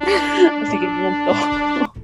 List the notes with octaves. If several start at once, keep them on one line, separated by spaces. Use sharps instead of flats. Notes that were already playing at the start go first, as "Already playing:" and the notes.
Already playing: D4
D4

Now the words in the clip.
así que miento.